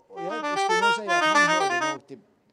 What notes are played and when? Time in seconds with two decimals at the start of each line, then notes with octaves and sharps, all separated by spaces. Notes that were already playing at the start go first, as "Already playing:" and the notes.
0.16 G4
0.29 D#4
0.43 D4
0.56 G4
0.69 A4
0.82 A#4
1.08 F4
1.21 D#4
1.35 D4
1.48 D#4
1.60 G4
1.70 F4
1.81 D#4